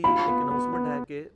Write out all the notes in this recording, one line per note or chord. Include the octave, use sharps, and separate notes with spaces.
F4 B5
B3
B3
B3